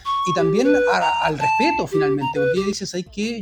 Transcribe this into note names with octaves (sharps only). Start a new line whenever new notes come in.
C#6
G4
B4
A#5
A5
G4
A#5
B4
G4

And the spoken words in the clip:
Y también al respeto finalmente, porque ellos dicen, ¿sabes qué?